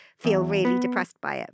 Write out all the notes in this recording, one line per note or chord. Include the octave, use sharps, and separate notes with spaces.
E2
B3